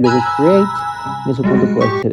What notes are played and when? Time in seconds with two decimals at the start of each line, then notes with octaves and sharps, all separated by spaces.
0.04 G#5 A#5 B5 E6 F#6
1.43 G3 G#3 F#4
1.81 G4 C#6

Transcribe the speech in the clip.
luego Create. En ese punto puedes hacer